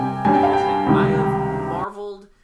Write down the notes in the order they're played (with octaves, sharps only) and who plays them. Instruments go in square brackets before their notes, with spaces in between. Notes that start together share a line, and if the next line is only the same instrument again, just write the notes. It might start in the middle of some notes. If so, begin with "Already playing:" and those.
Already playing: [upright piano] C3 G3 G5 G#5
G2 G3 C#4 G#5
G5
F5
G5
C#2 C3 D#3 G3